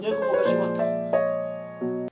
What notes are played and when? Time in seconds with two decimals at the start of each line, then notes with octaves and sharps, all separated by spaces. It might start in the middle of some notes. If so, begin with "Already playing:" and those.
Already playing: C#3 F3
0.11 C#5
0.22 C5
0.33 B4 C#5
0.45 A#2 F3 G#3 C5 D5
0.79 D5 E5
1.13 C#5 D#5
1.81 B2 F#3